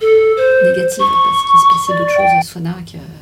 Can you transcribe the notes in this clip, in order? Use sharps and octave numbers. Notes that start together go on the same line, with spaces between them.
A4
C5
C#6
D5
G5